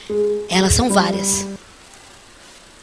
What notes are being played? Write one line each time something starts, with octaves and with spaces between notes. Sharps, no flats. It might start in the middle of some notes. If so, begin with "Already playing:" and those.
G#3
G3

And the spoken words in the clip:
elas são várias.